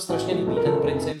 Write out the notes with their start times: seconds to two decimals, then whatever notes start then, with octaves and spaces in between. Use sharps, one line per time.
0.09 A1 F#4
0.28 A2 F#3
0.46 C#2 A4
0.57 A#4
0.65 C#3 F3 A4
0.84 F1